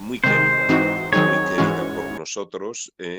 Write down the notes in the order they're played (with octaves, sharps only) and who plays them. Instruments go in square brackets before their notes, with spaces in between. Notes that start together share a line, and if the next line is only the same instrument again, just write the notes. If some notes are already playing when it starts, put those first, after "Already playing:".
[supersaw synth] C3 D#3 G#3 [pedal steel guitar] C5
[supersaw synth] G#2 E3 C4 D#4 F#4
[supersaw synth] D#3 F#3 C4 D#4 G#4 [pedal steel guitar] C#5
[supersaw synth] G#2 E3 G#3 C#4 F#4